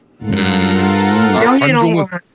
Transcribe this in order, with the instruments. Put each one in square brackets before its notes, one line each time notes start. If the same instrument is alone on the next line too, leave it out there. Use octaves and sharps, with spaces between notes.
[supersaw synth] F4 A4 A#4 F5 F#5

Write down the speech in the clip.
음. 아, 명예로운 관종은- 걸.